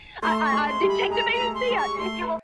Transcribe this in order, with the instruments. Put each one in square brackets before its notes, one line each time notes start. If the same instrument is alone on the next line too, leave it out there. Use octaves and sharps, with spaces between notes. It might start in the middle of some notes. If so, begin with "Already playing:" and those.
[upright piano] A3 A4 [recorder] C6
[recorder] C#6
[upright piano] G#3 G#4
[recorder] C6
[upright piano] G3 G4
[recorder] B5
[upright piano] G#3 G#4 [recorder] A#5
[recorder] A#5
[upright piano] A3 A4
[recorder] C6
[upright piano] G#3 G#4
[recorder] C#6
[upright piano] A3 A4 [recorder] C6
[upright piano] B4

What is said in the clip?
a, a, a detective agency. A, You will